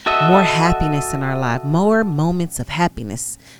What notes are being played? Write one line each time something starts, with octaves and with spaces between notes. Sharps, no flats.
F#4 A4 D#5 E5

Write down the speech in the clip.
more happiness in our life, more moments of happiness.